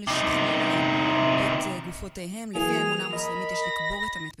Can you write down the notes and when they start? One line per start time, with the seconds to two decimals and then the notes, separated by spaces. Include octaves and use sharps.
0.07 C3 D#4
2.55 E3 F#3 A#3 G#4 F7
3.13 A#4 D#5 B5
3.63 A#6